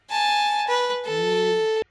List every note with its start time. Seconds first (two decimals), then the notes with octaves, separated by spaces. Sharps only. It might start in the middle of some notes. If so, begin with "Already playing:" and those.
0.10 G#5 A5
0.68 B4
1.05 A4